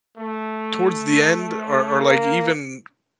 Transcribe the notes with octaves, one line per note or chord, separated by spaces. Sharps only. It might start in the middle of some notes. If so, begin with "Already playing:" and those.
A3
A#3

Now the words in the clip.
towards the end or, or like even